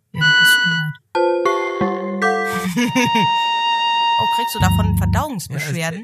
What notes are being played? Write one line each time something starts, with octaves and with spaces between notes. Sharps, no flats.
B5 F#6
F4 B4 C5 A5
G4 C#6 C7
G3
A4 F5 F#5 D6 G6 B6
A#5
D2 G2 F3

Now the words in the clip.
Erik, es tut mir leid. oh, kriegst du davon Ja, Verdauungsbeschwerden?